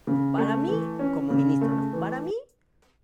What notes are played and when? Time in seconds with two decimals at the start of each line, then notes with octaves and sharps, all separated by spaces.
0.07 C#3
0.38 A3
0.68 E3
0.99 C#4
1.30 C#3
1.61 A3
1.93 E3